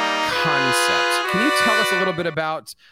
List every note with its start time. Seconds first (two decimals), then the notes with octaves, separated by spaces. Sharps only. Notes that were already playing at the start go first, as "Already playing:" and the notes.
Already playing: G3 A#3 D#4
0.32 F4 G#4 B4
1.24 F#4 B4 D5